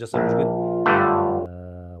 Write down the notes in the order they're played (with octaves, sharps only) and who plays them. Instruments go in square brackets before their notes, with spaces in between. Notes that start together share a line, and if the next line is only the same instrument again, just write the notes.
[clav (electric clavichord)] A#1 [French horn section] E3 G#3 A#3
[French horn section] F4
[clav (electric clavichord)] G2 D3 A3